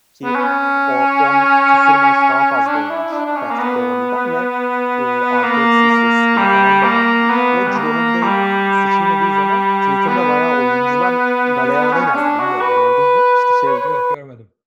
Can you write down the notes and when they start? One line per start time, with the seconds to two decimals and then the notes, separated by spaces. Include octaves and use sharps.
0.24 B3
0.36 C#4
2.67 D4
2.90 E4
3.12 D4
3.26 D4
3.36 C#4
3.51 A#3
3.60 B3
5.44 A#3
5.91 A#3
6.37 G3
6.83 A#3
7.30 B3
7.67 G3
7.76 A#3
8.23 G3
10.08 B3
11.93 C#4
12.06 C#4
12.15 D4
12.39 F#4
12.62 B4
13.67 C#5
13.78 B4